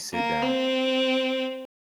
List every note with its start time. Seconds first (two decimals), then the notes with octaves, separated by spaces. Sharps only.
0.13 A#3
0.42 C4